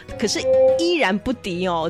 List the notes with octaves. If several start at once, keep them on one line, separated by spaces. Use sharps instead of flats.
C#4
C#4
C4
C4
C#4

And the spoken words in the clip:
可是依然不敌哦。